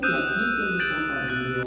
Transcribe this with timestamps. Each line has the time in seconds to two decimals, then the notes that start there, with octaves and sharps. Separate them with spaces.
0.02 D#6 E6 F#6 G6 D#7 E7
0.79 G6 A6 D7 F#7
1.28 F#6 A6